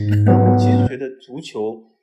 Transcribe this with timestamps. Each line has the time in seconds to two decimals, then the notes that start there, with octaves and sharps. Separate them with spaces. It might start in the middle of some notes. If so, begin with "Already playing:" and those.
Already playing: G#2
0.28 F#3 B3